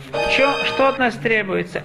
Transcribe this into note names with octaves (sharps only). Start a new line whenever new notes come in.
A#4 D5 D#5 G#5 A5 D#6 G6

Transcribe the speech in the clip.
чем, что от нас требуется.